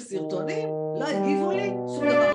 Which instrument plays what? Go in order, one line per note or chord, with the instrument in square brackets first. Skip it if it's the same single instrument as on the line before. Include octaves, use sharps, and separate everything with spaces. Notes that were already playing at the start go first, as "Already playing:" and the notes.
[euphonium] D#3
G3
B2
[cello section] D4 D5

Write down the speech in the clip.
סרטונים, לא הגיבו לי, שום דבר